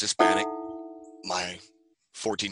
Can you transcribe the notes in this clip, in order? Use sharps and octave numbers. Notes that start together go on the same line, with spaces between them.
D#4 E4 A4 E5 F#5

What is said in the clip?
Hispanic. My 14